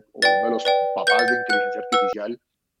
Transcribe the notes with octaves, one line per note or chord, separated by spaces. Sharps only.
B4 D5 G5 A6
B4 D5 G5
B4 F#5 G6
A6
G6
B4 F#5 F#6
B4 F#5 E6